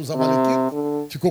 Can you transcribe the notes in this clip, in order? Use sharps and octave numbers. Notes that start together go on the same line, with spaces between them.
C3
D3